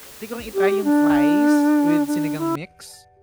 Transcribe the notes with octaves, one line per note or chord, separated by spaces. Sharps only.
G4
D4
D4
E4